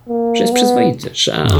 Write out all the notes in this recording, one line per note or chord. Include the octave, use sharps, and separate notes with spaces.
A#3
B3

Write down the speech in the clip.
Że jest przyzwoity, że, no.